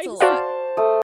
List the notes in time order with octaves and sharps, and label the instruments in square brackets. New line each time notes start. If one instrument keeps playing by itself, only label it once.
[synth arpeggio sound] F#4 D5 F5 [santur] C5 A5
[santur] A3 D#6